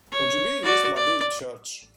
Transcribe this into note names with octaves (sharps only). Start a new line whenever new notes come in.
C#5
F#4 D5
D5